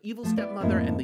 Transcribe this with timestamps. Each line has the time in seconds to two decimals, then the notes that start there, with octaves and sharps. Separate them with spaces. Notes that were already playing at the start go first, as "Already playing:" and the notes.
0.23 F3 A3
0.37 B3 E4 D5
0.60 F2 G#2 A3 A#3 E4